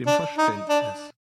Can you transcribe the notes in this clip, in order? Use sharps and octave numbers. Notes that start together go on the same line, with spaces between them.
D4
D#4
D4